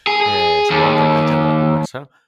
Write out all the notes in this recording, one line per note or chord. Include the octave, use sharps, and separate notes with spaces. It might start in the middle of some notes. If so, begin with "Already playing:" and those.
G#4
G#4
D#2